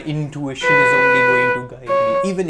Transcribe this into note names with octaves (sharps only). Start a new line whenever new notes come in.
B4
C#5